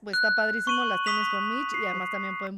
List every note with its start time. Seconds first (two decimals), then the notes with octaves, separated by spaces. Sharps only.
0.13 F#6
0.67 C#6 D#7 F#7
1.06 C#6 D#6 B6 F7
1.74 C7